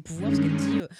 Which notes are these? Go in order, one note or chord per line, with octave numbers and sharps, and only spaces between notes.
G2 D#3 G#3 C#4